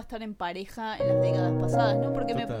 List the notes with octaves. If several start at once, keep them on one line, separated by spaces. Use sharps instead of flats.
B2 D#3 C#5
C#4 F5